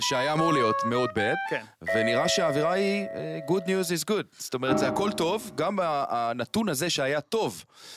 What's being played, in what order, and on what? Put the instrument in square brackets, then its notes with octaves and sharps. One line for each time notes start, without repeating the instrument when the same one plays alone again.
[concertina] B5
C#5
D#5
G5
A5
[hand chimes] C#5 E5 A#6 B6
[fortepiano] D2 G#2 D#4 G4 E6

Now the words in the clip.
שהיה אמור להיות מאוד bad. כן. ונראה שהאווירה היא אה, good news is good. זאת אומרת, זה הכל טוב, גם הנתון הזה שהיה טוב,